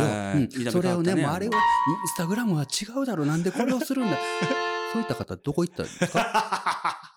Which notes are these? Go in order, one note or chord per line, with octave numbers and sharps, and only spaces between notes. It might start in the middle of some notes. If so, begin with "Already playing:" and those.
A#5 B5 C#6 A#6
F4 A4